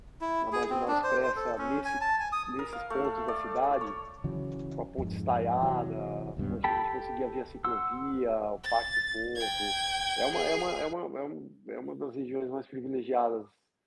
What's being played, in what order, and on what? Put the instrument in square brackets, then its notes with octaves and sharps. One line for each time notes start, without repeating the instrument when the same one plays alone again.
[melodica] E4
G#4
C4
D4
C5
C5
A4
C#4
G#5
A5
G#5
D#6
[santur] A#4
F5
A3
A4
D5
C#5
[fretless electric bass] C#3 E3 F#3
F2 G#2
C3 E3 F#3
D#1 C#2 G2 B3
[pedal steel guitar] G4 A4 G5 A5 B5
F#5 C6 E6
[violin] A6
G5 G#6
G#4 G#5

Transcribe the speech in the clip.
na Marginal Expressa, nesse, nesses pontos da cidade, com a ponte estaiada, poxa, a gente conseguia ver a ciclovia, o Parque do Povo, é uma, é uma, é uma, é uma, é uma das regiões mais privilegiadas